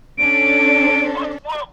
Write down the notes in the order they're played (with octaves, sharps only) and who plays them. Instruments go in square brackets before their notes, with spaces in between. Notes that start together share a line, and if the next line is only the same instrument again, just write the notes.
[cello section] C#4 D4 A4 [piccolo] D7